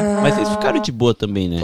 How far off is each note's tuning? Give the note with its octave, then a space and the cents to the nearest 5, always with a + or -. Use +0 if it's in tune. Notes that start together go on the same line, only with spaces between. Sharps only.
G#3 +30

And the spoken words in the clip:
Ah. Mas vocês ficaram de boa também, né?